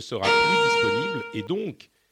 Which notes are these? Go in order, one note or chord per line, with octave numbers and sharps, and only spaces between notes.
A#4